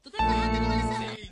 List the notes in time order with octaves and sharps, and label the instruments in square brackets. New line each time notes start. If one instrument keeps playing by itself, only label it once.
[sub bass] A#1 [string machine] A#2 C#7 [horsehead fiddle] A3 [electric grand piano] A5